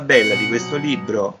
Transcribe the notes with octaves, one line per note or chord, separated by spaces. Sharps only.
C4 F#5
B2
F#3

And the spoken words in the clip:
bella di questo libro,